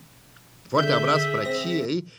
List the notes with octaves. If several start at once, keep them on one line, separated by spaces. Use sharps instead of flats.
D3 G#4 E5 G6
C4 A#6